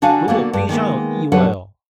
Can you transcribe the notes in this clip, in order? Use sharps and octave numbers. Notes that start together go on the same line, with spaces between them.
D3 D4 F#4 F5 G#5
D3 A#3 B3 F#4
G2
D#3 G#3 A#3 B3
F#2 D3 F#3 G3 B4 F#5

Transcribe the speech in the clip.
如果冰箱有异味哦，